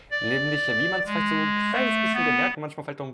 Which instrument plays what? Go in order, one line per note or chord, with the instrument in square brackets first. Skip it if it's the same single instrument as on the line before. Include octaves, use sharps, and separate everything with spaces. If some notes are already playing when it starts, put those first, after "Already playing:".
[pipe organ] D5
G#3
A3
B3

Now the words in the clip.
nämlich, wie man es vielleicht so ein kleines bisschen ja merkt, manchmal vielleicht auch ein